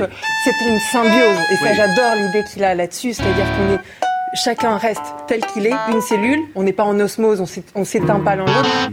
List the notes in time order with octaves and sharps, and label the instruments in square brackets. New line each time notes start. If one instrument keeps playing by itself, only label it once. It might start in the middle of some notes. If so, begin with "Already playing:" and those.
[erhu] A5
E4
G#5
[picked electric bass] D1 A2 [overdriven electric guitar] C#4 E4 [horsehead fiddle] F#4 G5
[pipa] F#5
A4
D3
G4
A3
B4
A#4
[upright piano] F2 D#3
[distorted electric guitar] C#3 [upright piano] A4
[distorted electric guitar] B3 C4 [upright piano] A4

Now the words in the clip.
que c'est une symbiose. Et ça, Oui. j'adore l'idée qu'il a là-dessus, c'est-à-dire qu'on est Chacun reste tel qu'il est, une cellule. On n'est pas en osmose, on s'é- on s'éteint pas l'un l'autre, Mm.